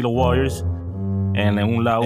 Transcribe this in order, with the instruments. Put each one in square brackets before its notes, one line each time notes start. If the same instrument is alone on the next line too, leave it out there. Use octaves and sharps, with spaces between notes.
[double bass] E2
F2
G2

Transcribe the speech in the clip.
los Warriors en, un lado.